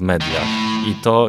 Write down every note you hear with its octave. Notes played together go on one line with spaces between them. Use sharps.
D#3
B2
A2